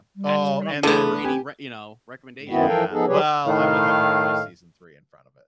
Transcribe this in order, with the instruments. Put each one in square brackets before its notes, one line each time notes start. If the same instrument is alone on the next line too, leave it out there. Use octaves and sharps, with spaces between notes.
[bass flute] G3
[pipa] D3 B3 [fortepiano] E3 A3 [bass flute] G#4
[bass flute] C4 [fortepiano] G4 G#5
[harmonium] F#2 D#3 B3 C4 E4 F#4
E3 F3 A4 A#4 F5 G5
F3 B3 D#4 G#4 A4
F#3 G3 G4 G#4 B4 C#5
[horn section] A2 D#3 F5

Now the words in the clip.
that's Oh, and Matt then Brady, you know, recommendation. yeah. Well, I would have the boys season three in front of it.